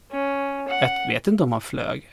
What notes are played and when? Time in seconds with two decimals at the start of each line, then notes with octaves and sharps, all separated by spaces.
0.11 C#4
0.68 F#5